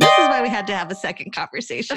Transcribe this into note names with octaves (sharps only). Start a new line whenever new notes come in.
D5 D#5 G5 C6